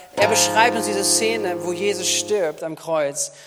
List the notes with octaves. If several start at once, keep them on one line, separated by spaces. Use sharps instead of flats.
G#2 F3